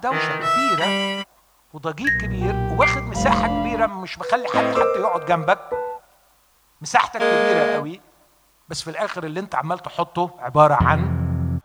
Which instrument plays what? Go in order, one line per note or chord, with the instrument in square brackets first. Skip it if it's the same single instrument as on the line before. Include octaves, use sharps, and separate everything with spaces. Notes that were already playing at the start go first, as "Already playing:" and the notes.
[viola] D#3 E3
E5
G3 B5
[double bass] B1 A#2 [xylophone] G#6 A#6
[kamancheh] G4
[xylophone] D6 C7 D7
[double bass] F1 G3 [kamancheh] F5 B5
[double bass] D4
[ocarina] B4
[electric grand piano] A2 C4 D#5
[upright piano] A#4 C5 D#5 [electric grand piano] D6 E6
[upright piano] B4 [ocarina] A5
[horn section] G#3 A#3
[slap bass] F2 C3 E3